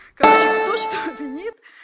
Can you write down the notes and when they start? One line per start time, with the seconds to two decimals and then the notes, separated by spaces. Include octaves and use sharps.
0.23 A4